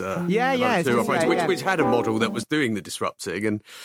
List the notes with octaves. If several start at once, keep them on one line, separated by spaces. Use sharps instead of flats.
F3
G#3 A#3
B3 F#4 A4
C#4 D#4 G4 B4
G3 A3